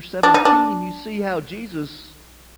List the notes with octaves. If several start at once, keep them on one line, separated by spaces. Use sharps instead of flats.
D4
D#4
D4